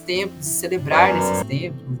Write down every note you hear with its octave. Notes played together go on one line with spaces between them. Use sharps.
F#2 B4 C5 D5